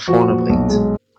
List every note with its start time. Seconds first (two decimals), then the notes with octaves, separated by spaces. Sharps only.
0.08 F3 F#4
0.28 A#2
0.49 B1
0.70 G#3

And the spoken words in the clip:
vorne bringt.